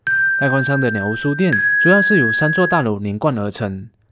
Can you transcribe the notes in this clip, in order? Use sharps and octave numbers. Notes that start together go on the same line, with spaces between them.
G6
G#6